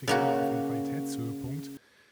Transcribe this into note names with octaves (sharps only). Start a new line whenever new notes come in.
C#3 A#3 F#4